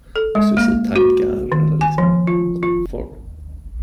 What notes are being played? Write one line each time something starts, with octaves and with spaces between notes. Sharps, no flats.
A4
G#3
A#3
F#4
D#3
G#5
F3
F4
F4